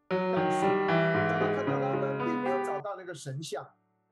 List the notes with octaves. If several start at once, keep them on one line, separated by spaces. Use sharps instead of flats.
F#3
D#3
G3
E3
G#2
G#3
C#3
G#3
B3
G4